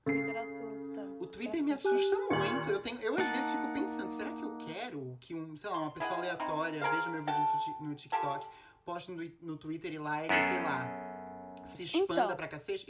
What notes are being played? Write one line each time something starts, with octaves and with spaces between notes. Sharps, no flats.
C#3 A4 C7
G4 G#5 F#6
D#2 A#2 C#7 F#7
A#3 D#4 F#5 A5
C6
E4 G#4 D#5 F#5
C4 D#4 E4
G#4 A#4 C5 F5
F#4 A4 G5 A5
F4 G4 A4 G#5
F#2 B3 C#4 G#4 A4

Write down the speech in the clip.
Twitter assusta. O Twitter me assusta. me assusta muito. Eu, tenho, eu, às vezes, fico pensando, será que eu quero que um, sei lá, uma pessoa aleatória veja meu vídeo no TikTok, poste no, no Twitter e lá ele, sei lá, se expanda então, pra cacete?